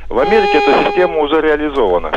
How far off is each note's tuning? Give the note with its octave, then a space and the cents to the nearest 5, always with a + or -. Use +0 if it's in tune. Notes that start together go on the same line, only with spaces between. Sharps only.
G#4 -25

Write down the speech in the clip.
В Америке эта система уже реализована.